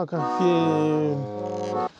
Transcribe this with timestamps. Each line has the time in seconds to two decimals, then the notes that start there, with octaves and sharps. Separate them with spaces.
0.16 B3 D#4 F#4
0.55 G#2
0.94 G#2
1.34 F#3
1.72 B3 F#4 A4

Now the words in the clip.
Acá Fidel